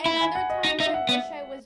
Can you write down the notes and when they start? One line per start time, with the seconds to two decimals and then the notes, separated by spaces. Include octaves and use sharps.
0.06 E4 B5
0.21 G#5
0.35 F#5
0.50 D#5
0.65 D#4
0.80 D#4 E5
0.94 F#5
1.09 B3